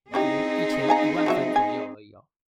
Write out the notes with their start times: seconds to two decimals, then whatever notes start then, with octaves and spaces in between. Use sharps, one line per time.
0.14 C4 C#4 D#4 E4 G4 G#4
0.88 F5 G#5 A#5
1.26 F3 F#3 E5
1.56 G#5